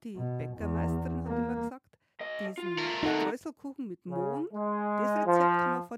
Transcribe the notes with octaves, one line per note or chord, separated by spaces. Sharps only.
B2
E2
A#3
B1 D#5
F4
A3 A#4
D#4 A4 D#5 F#5
C#3
G#3
F3